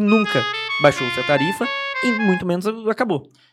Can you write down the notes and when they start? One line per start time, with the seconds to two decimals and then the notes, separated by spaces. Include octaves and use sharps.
0.08 D#6
0.25 G#4
0.53 A4
0.69 C#6
0.96 F4
1.36 A5
1.63 C#5
1.95 C5
2.19 G#5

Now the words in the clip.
nunca baixou-se a tarifa e muito menos acabou.